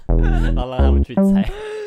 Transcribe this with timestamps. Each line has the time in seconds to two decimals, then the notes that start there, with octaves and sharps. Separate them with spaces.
0.09 E1
0.79 C#2
1.17 G3